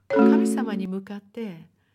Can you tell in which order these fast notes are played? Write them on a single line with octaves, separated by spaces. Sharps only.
C#5 A4 C#4 A3 F#4